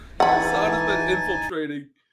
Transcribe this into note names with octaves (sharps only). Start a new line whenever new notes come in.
E3 D#4 F#5 G#5 A5 B5